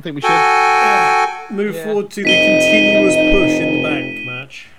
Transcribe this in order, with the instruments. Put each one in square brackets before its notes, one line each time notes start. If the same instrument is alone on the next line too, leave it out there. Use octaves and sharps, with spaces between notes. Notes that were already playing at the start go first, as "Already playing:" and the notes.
[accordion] F#4 A4 G5 G#5
[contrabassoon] F1 [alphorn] D#4 [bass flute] D#5 [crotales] B6 D#7 G7